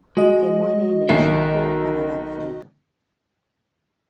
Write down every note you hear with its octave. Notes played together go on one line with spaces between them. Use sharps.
G#3 F#4 D#5
B1 D#3 A#4 E5 C7